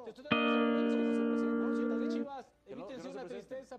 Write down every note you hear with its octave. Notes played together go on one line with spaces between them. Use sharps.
A#3 D4 D#5